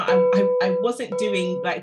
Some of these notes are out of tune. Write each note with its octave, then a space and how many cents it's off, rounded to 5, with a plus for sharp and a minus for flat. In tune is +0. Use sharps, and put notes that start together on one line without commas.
B4 +15
B4 +15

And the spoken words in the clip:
I, I, I wasn't doing like